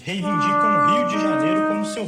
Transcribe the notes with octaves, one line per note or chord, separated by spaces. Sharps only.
D4
D#4